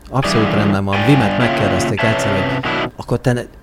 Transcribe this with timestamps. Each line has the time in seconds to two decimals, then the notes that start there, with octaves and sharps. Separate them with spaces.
0.24 D3 E3 G3 G#4 D5
0.94 G2 D5 G5 G#5
1.41 C#3 A#3 F4 C#5 E5 G5
1.99 C3 C#4 B4 C#5 E5 A5
2.65 B2 D#3 F#3 D4 E4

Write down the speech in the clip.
Abszolút rendben van. Vimet megkérdezték egyszer, hogy akkor te